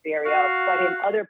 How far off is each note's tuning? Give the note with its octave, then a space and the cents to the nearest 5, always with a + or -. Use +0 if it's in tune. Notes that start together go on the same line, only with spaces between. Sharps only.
F#4 +0 F5 +0